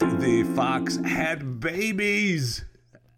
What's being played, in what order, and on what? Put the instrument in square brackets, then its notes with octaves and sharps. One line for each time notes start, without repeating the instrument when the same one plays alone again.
[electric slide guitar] F3 C4 C#4 E4 F4 A4